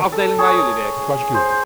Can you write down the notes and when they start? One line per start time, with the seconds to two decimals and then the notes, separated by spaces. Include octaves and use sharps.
0.12 A4
0.38 G#4 C#5
1.34 C5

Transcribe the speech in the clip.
afdeling waar jullie werkten? Qua security.